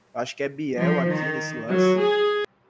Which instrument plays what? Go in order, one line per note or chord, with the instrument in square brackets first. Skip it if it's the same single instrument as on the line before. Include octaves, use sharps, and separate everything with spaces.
[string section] F3
D#3
F#3
G#4